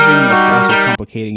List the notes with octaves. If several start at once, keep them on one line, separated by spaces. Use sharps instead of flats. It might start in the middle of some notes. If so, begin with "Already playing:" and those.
Already playing: G3 A#4
D#4
F#4
A#4
G3 D#4